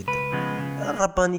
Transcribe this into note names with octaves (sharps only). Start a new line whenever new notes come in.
C#2 B4
C#3 F3 G#3 B3
C#3
G#3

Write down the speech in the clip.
جدا. الرباني